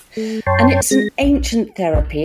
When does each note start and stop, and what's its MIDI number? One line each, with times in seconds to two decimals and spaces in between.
0.17 0.40 57
0.47 0.81 42
0.47 0.81 73
0.47 0.81 79
0.47 0.81 81
0.47 0.81 84
0.91 1.08 56
0.91 1.08 94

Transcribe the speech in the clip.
And it's an ancient therapy.